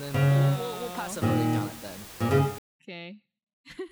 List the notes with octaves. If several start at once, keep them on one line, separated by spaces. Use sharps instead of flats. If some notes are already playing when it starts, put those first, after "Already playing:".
C#3
A#2 D#3
A#2
C#3